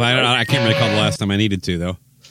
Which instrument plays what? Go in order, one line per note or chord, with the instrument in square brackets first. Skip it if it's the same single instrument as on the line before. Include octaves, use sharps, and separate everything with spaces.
[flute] A#6
[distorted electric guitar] B2 [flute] C#5
[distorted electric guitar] D#3 B3